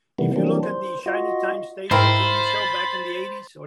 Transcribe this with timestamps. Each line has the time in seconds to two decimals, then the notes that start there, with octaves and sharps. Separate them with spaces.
0.19 C3 D#3 E3 G3 A3 B3
0.36 E3 F#3 G3 A#3 C4 D4
0.63 C5
1.06 F4 F#4 D#5
1.91 G#2 C4 E4 A#4 C5 B5 A6